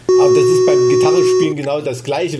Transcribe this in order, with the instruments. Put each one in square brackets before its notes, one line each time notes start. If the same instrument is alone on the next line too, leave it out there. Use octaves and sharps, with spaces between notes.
[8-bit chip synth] F#4